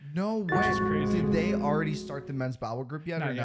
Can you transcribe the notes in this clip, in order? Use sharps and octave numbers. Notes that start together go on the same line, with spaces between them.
A1 F2 G#3 F#4 A6